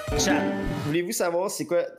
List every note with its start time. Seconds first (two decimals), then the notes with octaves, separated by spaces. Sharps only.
0.12 D3
0.18 C3
0.24 G3
0.30 D4
0.36 G3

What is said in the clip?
Chat, voulez-vous savoir c'est quoi?